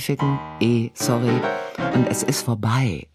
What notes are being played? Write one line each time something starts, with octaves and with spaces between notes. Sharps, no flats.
D#2 B5 C6
A2 D3
B2 D3 G3 G#3 G4 A4
A#4 C5 C#5 E5 F#5 G5
C2 C#3 E3 C5 C#5 F5
B2 G3 D#4